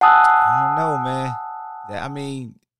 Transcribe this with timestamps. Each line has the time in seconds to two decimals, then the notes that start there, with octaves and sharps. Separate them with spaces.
0.01 F#5 G#5 A5 D#6 E6 F#6